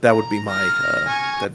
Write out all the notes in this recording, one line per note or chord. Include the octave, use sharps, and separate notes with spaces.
A#5
F6 A#6
G#5 C#6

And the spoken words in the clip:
that would be my uh, that'd